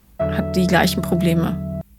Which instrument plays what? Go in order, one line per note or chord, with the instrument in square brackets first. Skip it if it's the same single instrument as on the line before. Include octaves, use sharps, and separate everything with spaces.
[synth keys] E2 D3 F#3 E5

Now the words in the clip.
hat die gleichen Probleme.